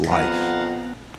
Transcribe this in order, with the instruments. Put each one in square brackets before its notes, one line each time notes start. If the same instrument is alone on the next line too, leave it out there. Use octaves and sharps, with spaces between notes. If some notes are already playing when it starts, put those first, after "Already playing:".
[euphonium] F2 [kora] B3 [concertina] F5 F#5 A#5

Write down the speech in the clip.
life?